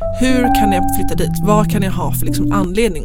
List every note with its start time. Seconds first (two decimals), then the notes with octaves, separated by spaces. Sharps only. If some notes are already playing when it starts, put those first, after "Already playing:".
0.01 F#2 E5
0.30 C#4
0.44 G5
0.58 F#2
0.87 C#2
1.15 E3
1.43 E3
1.71 B2
2.00 B2
2.28 D4